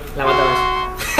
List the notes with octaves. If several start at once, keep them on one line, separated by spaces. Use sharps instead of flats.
F#4 C6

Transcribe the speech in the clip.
la matamos.